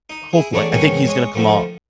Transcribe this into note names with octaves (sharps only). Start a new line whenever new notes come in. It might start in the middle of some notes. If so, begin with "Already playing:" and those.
D#4
E4 G#4
E2 A3 D4 C#5 D5 A#5
E2 G#2 D#3 C#4 D#4 C#5
G#3 C#5 D#5
D3 D#3 F3 A3